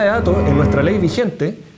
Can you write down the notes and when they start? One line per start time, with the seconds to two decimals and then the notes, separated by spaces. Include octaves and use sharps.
0.13 E2 G#2